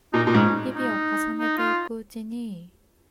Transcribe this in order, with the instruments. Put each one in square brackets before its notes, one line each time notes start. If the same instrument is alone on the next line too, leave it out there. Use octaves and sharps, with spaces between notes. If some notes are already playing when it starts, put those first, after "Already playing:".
[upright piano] A#2 [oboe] D#4
[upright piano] A#2 [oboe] D#4
[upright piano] G#2 [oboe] C#4
[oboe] D#4
D#4
F4